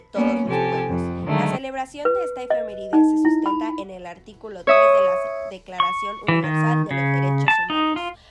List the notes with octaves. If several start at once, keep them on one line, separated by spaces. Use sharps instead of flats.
A#3 B3 C#4
C3 F3 G4 A4 G#5 A5
F2
D3 D#3 F#3 G#3 A3 D#4
B4
D#5
D#4
E4
B5
C#5 E5 D#6
C#6
E3
D#3
C#3
A5
D#4
F4